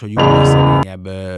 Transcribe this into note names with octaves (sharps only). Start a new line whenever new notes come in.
F#1 E2 F7